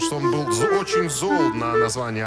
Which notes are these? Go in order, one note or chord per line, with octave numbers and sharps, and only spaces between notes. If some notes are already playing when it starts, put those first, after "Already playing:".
E4
F4
F4
A4
G4
A4
D4
E4
A4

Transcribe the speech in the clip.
что он был очень зол на название